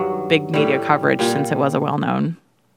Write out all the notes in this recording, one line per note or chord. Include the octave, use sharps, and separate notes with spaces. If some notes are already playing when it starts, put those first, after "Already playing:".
Already playing: G2 D#3 F#3
A2 G3
A#2 G3